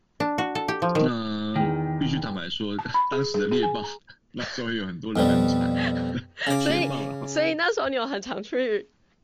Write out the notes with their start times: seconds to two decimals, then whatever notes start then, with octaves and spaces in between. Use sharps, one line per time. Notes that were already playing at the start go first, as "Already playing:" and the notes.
0.20 D4
0.38 F#4
0.55 A4
0.68 G4
0.82 F3
0.95 D#3
1.56 E2 D#3 G5
2.79 A5
2.94 B5
3.12 G#4
3.34 G#4
3.51 G#4
3.63 G#5
3.84 A#5
5.16 F2 B2 G3
6.47 C#3 D6